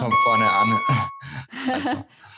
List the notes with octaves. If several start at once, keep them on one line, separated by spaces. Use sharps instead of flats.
C#6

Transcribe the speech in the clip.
komm vorne an. Also,